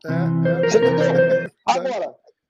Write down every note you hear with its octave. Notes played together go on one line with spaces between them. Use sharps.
C3 E3
F2 C5
A#4
C3 E3 A#4
C5
F2 C5